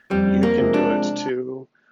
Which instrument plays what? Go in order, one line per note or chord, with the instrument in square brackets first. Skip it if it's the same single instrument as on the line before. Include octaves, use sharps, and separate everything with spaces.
[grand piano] F2 [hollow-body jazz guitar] G3
[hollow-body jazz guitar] A#3
[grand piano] C3 F3 G#3
[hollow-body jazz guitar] D4